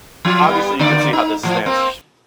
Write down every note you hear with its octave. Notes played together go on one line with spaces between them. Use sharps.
F3 F4
G3 B3
D3 A#3 D5
D#4
A2 F3
A#3 C4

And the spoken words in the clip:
obviously you can see how this spans